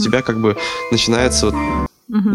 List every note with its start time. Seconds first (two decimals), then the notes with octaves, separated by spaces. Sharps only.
0.06 D6
0.56 E4 B4 C6 C7 D#7
1.19 D2 A3 E5
1.53 D4 A#5 C6 D6 D7
1.65 C#2 D#3 F#3 G3 B3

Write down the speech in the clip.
у тебя как бы начинается вот Uh-huh.